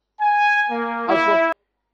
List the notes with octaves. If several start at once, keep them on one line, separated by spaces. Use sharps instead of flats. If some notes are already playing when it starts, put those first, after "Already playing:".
G#5
A#3
E4